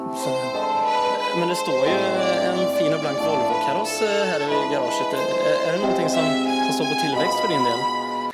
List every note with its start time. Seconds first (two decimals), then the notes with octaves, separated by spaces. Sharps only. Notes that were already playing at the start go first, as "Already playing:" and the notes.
Already playing: C3 E3 A3 C4
0.20 C5
0.53 D3 G#3 D4 A4
0.86 B4
1.20 B4
1.53 C5
1.86 A2 G#3 C4 F4
2.19 D5
2.51 D5
3.18 A2 F3 A3 D4
3.51 B4
3.84 A4
4.50 E3 G#3 D4 B4
4.83 B4
5.16 C5
5.82 C3 G#3 C4 F4
6.15 E5
6.49 G#5
6.81 G#5
7.15 B2 G#3 B3 F4 B5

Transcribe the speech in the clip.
Så. Eh, men det står ju en fin och blank Volvo-kaross eh, här i garaget. Är det någonting som, som står på tillväxt för din del?